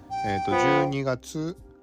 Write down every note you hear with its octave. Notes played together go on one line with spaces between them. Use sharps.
G5
F3 B3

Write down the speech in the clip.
えっ、ー、と12月